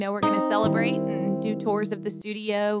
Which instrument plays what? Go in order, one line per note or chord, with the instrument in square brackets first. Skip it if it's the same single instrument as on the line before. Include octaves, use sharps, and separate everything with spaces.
[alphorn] C4 [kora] D#4
[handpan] D#3 G3 E4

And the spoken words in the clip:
know we're going to celebrate and do tours of the studio.